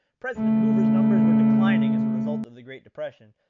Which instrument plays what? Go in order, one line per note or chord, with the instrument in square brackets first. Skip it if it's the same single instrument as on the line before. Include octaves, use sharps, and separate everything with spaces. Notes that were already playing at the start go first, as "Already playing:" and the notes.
[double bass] C#3 A3